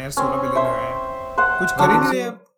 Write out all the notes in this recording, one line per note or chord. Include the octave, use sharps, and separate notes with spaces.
C4 C#4
C5 E5
C5 F#5
D4 F#4 A4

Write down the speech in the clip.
यार 16 बिलियन लगाए हैं। कुछ कर ही नहीं रहे